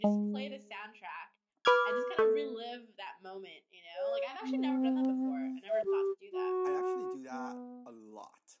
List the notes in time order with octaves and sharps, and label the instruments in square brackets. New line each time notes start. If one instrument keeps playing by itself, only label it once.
[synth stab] G#3
B4 D6 F6 G#6
A3
[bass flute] C#5
C4
E5
G4
F#4
B3